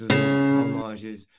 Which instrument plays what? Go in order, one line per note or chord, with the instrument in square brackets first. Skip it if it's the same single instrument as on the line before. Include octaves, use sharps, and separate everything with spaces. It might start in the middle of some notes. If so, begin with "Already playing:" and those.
[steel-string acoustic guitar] C#3